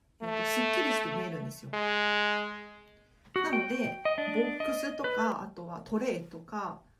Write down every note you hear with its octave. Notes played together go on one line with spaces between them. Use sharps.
A3
G#3
F#4
G5
D#5
D4
D#5
B4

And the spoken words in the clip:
えっ、ー、と、すっきりして見えるんですよ。なので、ボックスとか、あとはトレイとか、